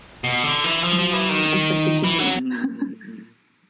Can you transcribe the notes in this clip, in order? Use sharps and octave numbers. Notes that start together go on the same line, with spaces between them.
B2
D3
E3
F3
F3
E3
D#3
E3
F#3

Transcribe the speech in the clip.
Eh, expectationnya ya Hmm.